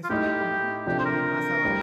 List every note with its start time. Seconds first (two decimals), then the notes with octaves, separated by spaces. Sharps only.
0.04 F4
0.09 A2 A3 D#4 G4
0.86 C3 F3 A3 D4 G4
0.99 C5
1.05 A#4
1.63 A2 G3